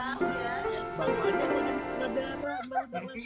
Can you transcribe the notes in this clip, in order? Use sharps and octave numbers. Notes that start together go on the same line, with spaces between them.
D2 C3 F3 F4
A4
C5
D2 C3 F3 A#4
G4
F4
E4
D4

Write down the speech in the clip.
tahu ya. Bapaknya mau jadi sutradara.